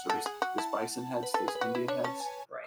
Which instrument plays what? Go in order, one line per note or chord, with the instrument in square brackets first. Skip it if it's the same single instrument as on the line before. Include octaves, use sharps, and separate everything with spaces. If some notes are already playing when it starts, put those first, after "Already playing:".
Already playing: [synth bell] F#5
[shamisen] A4
G#4
F#4
[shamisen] E4 [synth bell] A5
[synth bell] B4
[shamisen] A4
G#4
[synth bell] B4
[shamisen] F#4
E4
[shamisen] D4 [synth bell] C#5
[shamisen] C#4 [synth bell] A5
[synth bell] G#5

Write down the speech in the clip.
So Right. there's there's bison heads, there's Indian heads, Right.